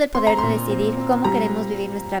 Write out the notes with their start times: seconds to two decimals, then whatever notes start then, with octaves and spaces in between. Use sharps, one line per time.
0.15 C4 C6
0.27 A#5
0.38 A#2 C6
0.70 C4
0.97 C4
1.25 G3 A#5